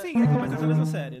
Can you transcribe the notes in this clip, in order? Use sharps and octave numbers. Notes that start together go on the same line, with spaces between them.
A#3
D3
B3
C3
D#3